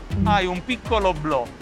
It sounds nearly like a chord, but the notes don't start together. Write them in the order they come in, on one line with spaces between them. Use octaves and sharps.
F#2 G3 E3